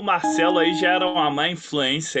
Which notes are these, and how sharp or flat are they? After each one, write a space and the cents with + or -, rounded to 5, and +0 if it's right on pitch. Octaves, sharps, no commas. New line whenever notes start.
D#4 +0 G#5 +0